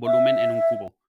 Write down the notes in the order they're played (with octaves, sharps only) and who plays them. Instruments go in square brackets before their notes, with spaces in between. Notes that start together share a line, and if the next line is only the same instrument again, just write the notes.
[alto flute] E5